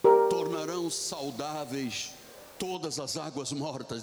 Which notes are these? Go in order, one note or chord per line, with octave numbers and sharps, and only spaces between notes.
G4 A#4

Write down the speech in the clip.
tornarão saudáveis todas as águas mortas.